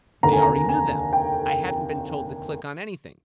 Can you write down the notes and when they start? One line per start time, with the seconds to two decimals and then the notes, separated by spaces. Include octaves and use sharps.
0.23 F1 D#2 D3 A#5
0.33 G#5
0.43 A#5
0.69 G#5
1.13 G5